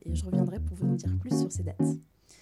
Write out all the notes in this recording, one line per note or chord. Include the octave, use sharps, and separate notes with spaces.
D#2
C#3 F#3 A#3
D#2
C#3 F#3 A#3
F#2
D#3 A#3 C#4 F#4
F#2
D#3 A#3 C#4 F#4